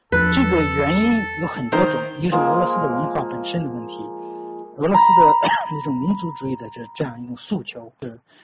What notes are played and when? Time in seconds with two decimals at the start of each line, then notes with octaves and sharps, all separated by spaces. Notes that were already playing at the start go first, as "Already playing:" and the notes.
0.12 E2 F3 D4 A4 B4
1.72 D#3 C5 A#5
2.32 F3 G#3 A#3
4.94 A#5 B5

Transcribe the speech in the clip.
这个原因有很多种，一个是俄罗斯的文化本身的问题，俄罗斯的那种民族主义的这这样一种诉求，是